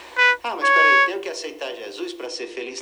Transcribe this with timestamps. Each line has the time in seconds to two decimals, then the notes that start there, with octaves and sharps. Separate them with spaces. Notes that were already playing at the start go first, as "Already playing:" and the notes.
0.18 B4
0.63 C#5